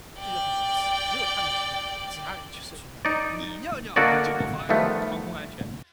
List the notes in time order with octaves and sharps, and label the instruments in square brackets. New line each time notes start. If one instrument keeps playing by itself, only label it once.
[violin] D5 G5
[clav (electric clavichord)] D#4 D5
D3 A#3 F#4 A4 D5 D#5
D#3 F3 G3 A3 B3